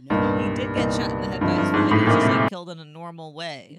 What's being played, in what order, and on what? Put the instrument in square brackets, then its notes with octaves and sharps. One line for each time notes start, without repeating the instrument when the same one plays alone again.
[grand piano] C2 A#2 G3 B3 D#4 [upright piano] G2
[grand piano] C2 A#2 G3 B3 D#4
[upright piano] G2 [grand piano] D3 F3 G#3 C4 E4
[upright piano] G2
G#2
A2
[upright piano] A#2 [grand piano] D3 F3 G#3 C4 E4
[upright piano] C3